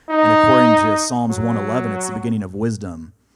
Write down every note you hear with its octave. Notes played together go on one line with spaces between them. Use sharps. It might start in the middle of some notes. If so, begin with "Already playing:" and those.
D#4
F#3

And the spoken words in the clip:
And according to Psalms 111, it's the beginning of wisdom.